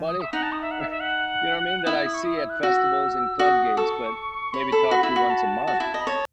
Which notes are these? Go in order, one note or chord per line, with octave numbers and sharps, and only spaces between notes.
D#6
E5
D#4 F#5
A5
D#6
E5
F#5
E5
E5
F#5
E4 D#6
D#6
C#6
D#6
E6
F#6
F#4 E6
F#4 D#6
A4 C#6
C#5 B5
A4
F#4
E4
F#4
A5
F#4
E4
D#5
B5
C#5 A5